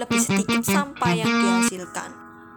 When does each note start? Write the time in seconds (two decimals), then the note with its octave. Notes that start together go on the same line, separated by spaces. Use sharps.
0.11 A#3
0.30 G3
0.49 A#3
0.68 G3
1.05 F3
1.25 A#3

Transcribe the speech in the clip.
lebih sedikit sampah yang dihasilkan.